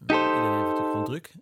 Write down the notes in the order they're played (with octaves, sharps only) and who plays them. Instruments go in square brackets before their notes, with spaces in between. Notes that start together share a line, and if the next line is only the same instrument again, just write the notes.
[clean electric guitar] D#4 G4 A4 C5